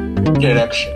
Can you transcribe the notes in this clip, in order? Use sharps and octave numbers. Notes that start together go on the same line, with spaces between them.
G2
D#3
C#3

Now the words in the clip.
direction.